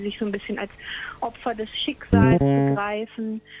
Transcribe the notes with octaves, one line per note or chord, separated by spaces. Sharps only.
G2
C3
F3
C#3